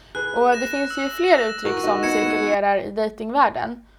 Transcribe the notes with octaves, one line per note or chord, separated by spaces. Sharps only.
G#4 B4 F#6
A#6 E7
E6
A#6 E7
F#4 A#4 C#6
D#4 F#4
B3 D#4 G#6 C#7 E7
G#3 B3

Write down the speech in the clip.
Och det finns ju fler uttryck som cirkulerar i datingvärlden.